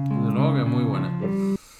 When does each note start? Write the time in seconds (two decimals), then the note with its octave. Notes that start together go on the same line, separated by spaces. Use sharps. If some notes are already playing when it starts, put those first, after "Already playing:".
Already playing: C#3
0.11 G#3
0.38 C#3
0.66 C#3
0.94 F3
1.22 G3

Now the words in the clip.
Desde luego que muy buena.